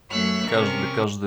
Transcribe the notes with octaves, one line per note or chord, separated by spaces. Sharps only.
F#2 A3 C#5 E5 E6 F#6
C3 C#4 A#4 C#6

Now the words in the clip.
każdy, każdy